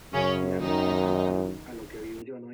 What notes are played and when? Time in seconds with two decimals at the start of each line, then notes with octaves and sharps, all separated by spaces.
0.13 F#2 C#3 C#4
0.61 F#2 D#3 D#4